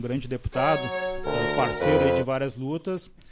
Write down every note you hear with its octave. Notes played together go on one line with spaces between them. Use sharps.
F#3 C#5
D2 A#4
F2 B4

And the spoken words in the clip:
grande deputado, uh, parceiro aí de várias lutas,